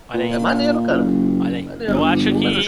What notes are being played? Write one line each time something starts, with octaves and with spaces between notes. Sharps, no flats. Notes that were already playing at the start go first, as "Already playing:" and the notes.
A#2
F#1
G1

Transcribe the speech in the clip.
Olha aí. É maneiro, cara. Olha aí. Maneiro, Eu acho que.